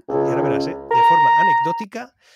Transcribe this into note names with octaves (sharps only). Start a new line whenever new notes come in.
C#2
A#5